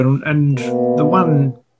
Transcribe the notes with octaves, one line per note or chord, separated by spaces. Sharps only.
B2 A#3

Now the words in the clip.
And, and the one